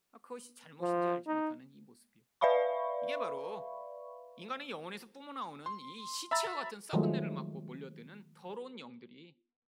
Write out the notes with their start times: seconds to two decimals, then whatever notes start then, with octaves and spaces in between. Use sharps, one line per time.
0.81 F3
1.27 D#4
2.41 B4 D5 E5 F5 B5 C#6
5.66 C6
6.31 E5 A#5 B5 E6 A6
6.93 D#3 F3 F#3 G#3 A3